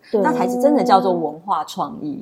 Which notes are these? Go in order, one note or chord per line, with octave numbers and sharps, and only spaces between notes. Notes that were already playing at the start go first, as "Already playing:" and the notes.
B3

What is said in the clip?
对。那才是真的叫做文化创意。